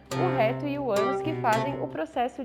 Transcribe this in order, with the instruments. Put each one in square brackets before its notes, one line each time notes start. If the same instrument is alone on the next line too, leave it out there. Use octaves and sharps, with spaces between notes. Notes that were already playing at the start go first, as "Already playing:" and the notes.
[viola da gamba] C3 [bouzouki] F3
[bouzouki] G3
[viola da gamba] B2
[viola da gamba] C3 [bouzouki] A3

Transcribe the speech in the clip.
o reto e o ânus, que fazem o processo